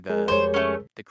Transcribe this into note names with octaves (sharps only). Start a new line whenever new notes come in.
G#3 G#4 A#4
F2 G3 C5 C#5
A3 C#4